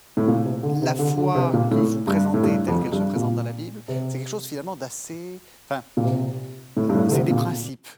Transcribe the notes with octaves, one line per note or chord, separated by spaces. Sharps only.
A2
A#2
C3
D3
C3
D3
D3
C3
A#2
A2
G2
A2
G2
F2
G2
A#2
C3
A#2
C3
A2
G2
A2
D3
C3
A#2